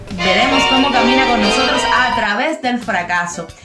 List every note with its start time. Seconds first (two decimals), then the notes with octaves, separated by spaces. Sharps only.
0.18 F4 D5 D#5 F#5 C6 C#6
0.50 F#4 A#4 D5 F6
0.91 C#4 D#4 G4 C5
1.39 A3 B3 C4 D#6 F6 G6
1.72 A#4 A#5 B5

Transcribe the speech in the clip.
veremos cómo camina con nosotros a través del fracaso,